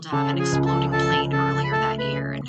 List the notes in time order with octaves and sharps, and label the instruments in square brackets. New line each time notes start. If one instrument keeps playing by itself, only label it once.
[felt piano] C#3 [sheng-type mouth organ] A4 A5
[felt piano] F3
[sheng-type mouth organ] G#4 G#5
[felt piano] C#2
[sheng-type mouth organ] A4 A5
[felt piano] F3
[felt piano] C#2 [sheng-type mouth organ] A4 A5
[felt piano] C#2
[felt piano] C#3 [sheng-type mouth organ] A4 A5
[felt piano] C#2
[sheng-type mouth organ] B5
[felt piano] A3 [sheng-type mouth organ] A4 A5
[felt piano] A3
[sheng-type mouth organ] B4 B5
[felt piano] C#4